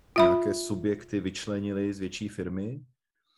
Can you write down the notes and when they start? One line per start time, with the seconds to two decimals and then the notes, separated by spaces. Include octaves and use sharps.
0.16 F4 E5 B5